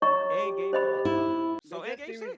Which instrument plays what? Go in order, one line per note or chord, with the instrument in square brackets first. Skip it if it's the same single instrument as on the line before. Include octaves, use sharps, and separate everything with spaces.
[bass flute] C#5 [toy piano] D#5 A#5 C#6
[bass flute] G4
[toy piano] C5 D#5 B5
[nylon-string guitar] E4